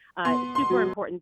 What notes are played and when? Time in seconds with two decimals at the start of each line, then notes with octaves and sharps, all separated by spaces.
0.25 B3 C6
0.55 C6
0.70 F#3